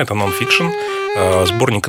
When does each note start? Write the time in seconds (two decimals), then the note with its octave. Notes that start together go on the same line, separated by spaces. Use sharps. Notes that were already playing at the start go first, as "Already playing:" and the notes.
0.26 G4
0.46 G4
0.67 G#4
0.88 G4
1.08 G#4
1.29 G4
1.45 G4
1.50 F4